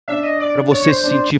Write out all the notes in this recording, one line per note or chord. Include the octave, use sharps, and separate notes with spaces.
D4 E5
D#5
D5
C#5
C5
D4